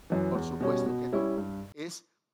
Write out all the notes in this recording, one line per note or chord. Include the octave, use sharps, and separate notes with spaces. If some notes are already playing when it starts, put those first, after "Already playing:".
F#2 E3
E2
B2 G3 C#4
B2
G3 C#4 E4
G2